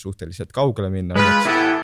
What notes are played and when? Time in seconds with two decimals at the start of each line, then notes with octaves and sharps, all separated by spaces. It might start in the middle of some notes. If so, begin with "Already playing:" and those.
1.16 G#3 F4 B4
1.45 A2 E3 B3 E4 G4 A4